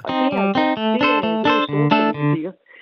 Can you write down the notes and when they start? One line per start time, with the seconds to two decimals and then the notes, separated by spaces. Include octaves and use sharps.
0.09 C4 D#4
0.32 G3
0.55 C4 D#4
0.77 A3
1.01 D4 A4 C5
1.23 A3
1.45 D4 A4 C5
1.69 D3
1.91 A3 D4 A4
2.14 D3